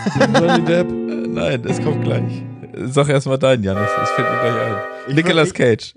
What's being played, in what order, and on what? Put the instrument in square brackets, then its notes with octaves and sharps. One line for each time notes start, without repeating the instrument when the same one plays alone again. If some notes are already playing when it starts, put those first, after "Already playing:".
[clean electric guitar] C#3 G#3 A3 A#4
A#3 F4 F#4 A4 C5
A#2 D3 F3 F#3 B3 C4
[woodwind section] C4 G4 A4 B4 D5 D#5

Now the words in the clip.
Johnny Depp. Äh, nein, es kommt gleich. Sag erst mal deinen, Janis. Es fällt mir gleich ein. Ich Nicolas Cage.